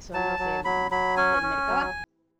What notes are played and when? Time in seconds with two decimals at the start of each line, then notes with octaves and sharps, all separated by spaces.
0.14 F#3 A5
0.39 F#3
0.65 F#3 B5
0.91 F#3 B5
1.17 C#4 G#5
1.43 C#4
1.69 F#3